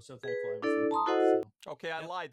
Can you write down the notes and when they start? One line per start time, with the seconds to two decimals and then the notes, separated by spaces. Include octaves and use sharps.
0.23 G#4 B4
0.62 D4 E4 A4 D5
0.91 A5 A#5 C6 D#6
1.06 E4 F#4 A4 C5 D#5 F#5